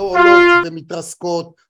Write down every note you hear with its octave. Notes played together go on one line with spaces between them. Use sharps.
F4